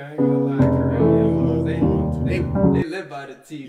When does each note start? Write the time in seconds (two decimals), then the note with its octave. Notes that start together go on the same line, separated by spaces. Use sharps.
0.18 C#3 B3
0.59 F1
1.00 E3 A3
1.41 F1
1.81 D#2 G3
2.22 F1
2.55 G3
2.63 C#3 F#3